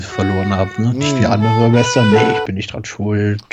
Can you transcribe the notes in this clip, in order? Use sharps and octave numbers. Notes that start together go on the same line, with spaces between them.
F#4
E4
A4
B4
A4 F#5